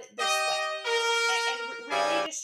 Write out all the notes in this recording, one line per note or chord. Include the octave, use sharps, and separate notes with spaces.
G4 D#5
A#4
G2 C#3 G3 E4 G#5